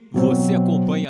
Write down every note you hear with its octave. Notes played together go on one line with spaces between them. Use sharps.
B2 F#3 C4